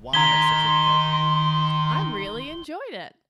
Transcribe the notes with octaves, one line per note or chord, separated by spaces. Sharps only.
D#3 D#4 A#5 C6 G#6 B6 G7